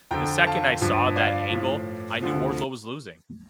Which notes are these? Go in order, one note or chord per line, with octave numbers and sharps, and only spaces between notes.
F2 D3 F3 G5 A#5
F5 A5
G2 F3
D5 F5
A2 F3
D2 D3 F3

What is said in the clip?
The second I saw that angle, I knew Wardlow was losing.